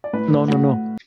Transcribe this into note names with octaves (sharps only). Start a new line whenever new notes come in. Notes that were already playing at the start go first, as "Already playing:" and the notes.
D5
A2 B4
A3 F#4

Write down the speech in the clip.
No, no, no.